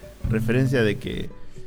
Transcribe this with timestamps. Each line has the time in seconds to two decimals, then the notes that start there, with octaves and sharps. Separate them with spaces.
0.24 A2 C3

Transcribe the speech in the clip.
referencia de que